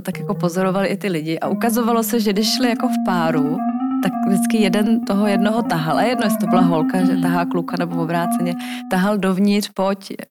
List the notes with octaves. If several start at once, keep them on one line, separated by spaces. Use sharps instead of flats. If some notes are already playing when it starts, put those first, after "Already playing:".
D#3
E3
G#3
A3
A#3
C4
B3
A#3
B3
C4
B3
A#3
B3
C4
C4
B3
A#3
B3
B3
A#3
A#3
A3
F#3
C4
B3
B3
C4
A#3
A3
G#3
A#3
C4
C4
B3
C4
B3
C4
B3
A#3
B3